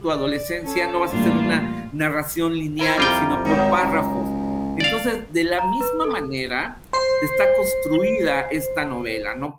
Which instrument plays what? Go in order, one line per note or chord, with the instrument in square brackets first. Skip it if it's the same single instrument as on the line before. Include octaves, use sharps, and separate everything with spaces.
[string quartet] D5
C#4 A4
A2 E3 G3 A#3 D4 F4
F4
[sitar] E4 A#4 C5
[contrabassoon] F2 [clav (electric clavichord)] G3 F4 G5
[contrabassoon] G#1 [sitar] F#3 D#4
[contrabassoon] C#2
[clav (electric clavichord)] D5 F5
[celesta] A#5
B4
A4
[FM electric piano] C5 C7